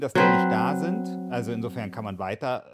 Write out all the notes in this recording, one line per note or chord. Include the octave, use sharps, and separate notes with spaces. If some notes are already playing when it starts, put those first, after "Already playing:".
F#3 C4 B4